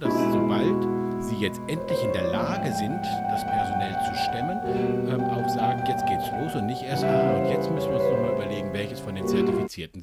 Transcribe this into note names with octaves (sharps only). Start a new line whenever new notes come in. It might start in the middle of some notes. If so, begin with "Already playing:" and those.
B2 G#3 E4
F4
F#4
C5
C5
C#5
D5
A2 F3 G#3 F5
G5
G5
F#5
G5
F#5
G5
F#5
G5
F#5
G5
F#5
G5
F#5
G5
F#5
B2 G3 A#3
G5
G5
G5
G5
G5
G5
F#5
C#3 E3 G3 F#5
E5
F5
C5
B4
C#5
C5
B4
C5
A#2 G3 A#3 F#4
F4
F4